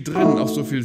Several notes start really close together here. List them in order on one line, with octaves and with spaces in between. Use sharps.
F#4 E4 D#4 A3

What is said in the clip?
drin, auch so viel